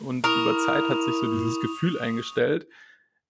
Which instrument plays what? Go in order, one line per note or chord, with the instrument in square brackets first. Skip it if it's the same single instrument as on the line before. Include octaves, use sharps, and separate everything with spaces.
[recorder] E4 [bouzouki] A#4 [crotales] C#6 D#6 F7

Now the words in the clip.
und über Zeit hat sich so dieses mhm. Gefühl eingestellt,